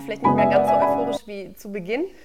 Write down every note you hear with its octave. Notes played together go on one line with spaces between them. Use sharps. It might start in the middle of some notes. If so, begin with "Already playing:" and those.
Already playing: C#3
F#2 C#3 G#3 B3 G#5 B5
E5 G#5
D5 F#5
E5 G#5
G#5 B5